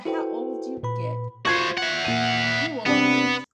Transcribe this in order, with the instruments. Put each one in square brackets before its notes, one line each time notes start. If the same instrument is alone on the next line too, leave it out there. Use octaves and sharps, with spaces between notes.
[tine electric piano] E4 F#4 A4 B4 C5 G5
A#2 B4 B5
[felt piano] F4 G#6 [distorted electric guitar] F#4 C5
[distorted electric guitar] E5 F#5
[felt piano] A#2 D#7
[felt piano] C3 C4 D4 [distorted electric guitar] B3